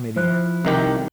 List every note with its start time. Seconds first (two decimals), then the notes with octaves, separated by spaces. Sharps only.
0.16 F3 E4 C5 F#6
0.65 C2 D#3 G4 E5